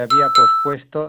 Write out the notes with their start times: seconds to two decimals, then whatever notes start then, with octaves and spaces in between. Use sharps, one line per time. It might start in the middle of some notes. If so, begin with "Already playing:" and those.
0.10 E6
0.35 E6